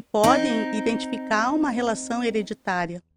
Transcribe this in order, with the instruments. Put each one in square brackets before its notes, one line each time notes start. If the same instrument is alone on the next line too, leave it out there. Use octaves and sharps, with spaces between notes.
[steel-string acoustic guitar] C4 D#4